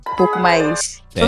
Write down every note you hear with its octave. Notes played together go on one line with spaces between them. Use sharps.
B5
G#4
F#5
C5
D5